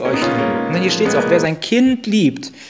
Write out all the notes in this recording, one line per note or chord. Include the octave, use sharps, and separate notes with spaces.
G#3 A#3 C#4
B3 D#4
A#2 C#4 F4
G#3 A#3 C#4
G#3
A#2
F3
A#2 G#3 B3
A#3
G#3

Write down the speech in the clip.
euch lieben. Ne? Hier steht es auch, wer sein Kind liebt,